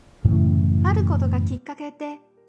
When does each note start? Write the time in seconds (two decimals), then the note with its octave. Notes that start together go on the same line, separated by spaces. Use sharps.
0.25 F#2 A2 C#3 E3